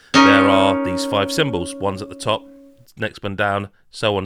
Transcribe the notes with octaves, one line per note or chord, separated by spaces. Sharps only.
C#4 D#4 A#4